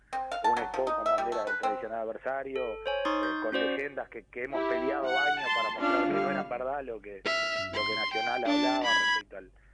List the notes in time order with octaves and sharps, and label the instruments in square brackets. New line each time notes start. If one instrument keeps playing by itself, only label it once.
[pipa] C4
F5
A5
F#3
F3
D#4
E5
G3
A3
B4
C4
[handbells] A4
C5 C#5 G#5
D#4 C6 C#6 D#6 A6
G6
C#4 F#4 C5 D5
[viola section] E4 G4
F#5
A5 C6
C#4 D4 F4 F5
D3 G3 F5
[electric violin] E5 F6
C6
G5
D4 A5
B5 G#6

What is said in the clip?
un spot con bandera del tradicional adversario, eh, con leyendas que, que, hemos peleado años para mostrar que no eran verdad lo que, uh -huh. lo que Nacional hablaba respecto al,